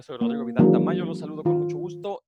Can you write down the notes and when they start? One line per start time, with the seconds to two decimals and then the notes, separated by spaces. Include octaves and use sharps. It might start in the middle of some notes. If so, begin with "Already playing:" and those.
0.21 A#3
0.59 D#3 E3 F#3 G#3 A#3 D4
1.45 D#3 F4